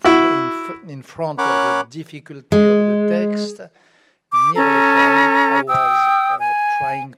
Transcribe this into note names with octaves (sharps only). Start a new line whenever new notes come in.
E4 F#4
C#4 A#4 C#5 F#5 B5 D6
G#3
D6
C#4 A4 A#5
G5 D#6 E6
G#5